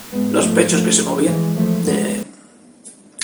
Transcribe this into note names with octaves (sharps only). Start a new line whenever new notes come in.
G#2 G#3 B3
F3 A3
F3 A3
E3 G#3
F3 A3
G#3 B3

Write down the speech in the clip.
los pechos que se movían de,